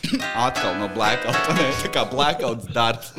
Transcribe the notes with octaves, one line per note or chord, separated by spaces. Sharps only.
F4 G4 D#5
B3 D4 E4 B4 G5 G#5
A#3 D#4 B4 C5
C#4 E4 F#4 G#4 A4
G#4 B4 C#5 D#5